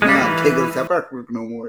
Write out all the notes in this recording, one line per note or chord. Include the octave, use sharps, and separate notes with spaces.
G#3
G3
A#3
E3